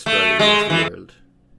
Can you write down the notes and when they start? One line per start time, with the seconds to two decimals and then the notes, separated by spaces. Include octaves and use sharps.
0.06 A3
0.39 G#3
0.70 E3